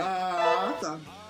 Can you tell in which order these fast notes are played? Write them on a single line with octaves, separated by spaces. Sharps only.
E5 A5 B4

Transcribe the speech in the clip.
Ah, tá.